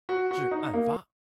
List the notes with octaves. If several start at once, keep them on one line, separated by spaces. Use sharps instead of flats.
F#4
F#4
D#4
A#3